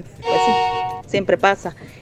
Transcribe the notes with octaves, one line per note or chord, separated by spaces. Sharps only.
F#4 A#4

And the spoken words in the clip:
Pues sí, siempre pasa.